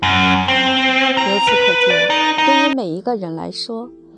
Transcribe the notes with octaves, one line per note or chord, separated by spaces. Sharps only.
F#2
C4
A#5
B4
D5
D#4
D#4